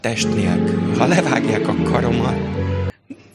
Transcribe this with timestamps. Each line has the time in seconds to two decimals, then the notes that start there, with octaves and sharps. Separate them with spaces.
0.12 G2 D3 F3 A3 C4 G#4
0.90 D3 F3 A#3 C#4 E4
1.29 A4
1.68 E2 C#3 E3 G3 A#3
2.06 A#4
2.45 F#2 C#3 F#3 B4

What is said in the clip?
test nélkül. Ha levágják a karomat,